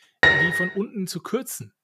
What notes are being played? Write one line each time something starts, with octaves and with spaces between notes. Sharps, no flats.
A#6